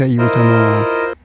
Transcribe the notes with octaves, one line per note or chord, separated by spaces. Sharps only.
E4 F4 A#4 C5 D#5